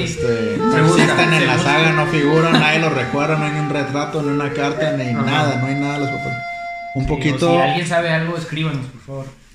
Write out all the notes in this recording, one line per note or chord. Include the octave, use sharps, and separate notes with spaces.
A#4
A4
F4
G4
A4
A#4
D#5
D#5
F5
F5
G5